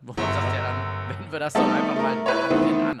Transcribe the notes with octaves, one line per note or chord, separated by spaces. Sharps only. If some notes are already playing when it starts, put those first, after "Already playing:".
G1 F#2
G3 A3 B3 C4 D#4 A4
A3 A#4
E4 B4 C#5
D#3 E3 A3 B3 C4